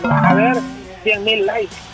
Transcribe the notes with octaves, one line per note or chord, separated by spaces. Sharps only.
A#3
D3
A3
F3
C4